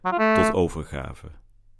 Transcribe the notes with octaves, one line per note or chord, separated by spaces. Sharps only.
F#3
F4
A3